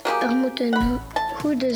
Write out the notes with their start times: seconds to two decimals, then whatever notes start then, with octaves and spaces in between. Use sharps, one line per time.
0.05 F#3 A#3 G4 G#4
0.73 F#5 B5
1.16 A5